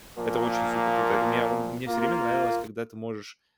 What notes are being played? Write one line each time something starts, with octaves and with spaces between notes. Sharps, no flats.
A#2 F3 A#3
A#3 F4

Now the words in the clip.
Это очень супер круто. Это мне, мне все время нравилось, когда ты можешь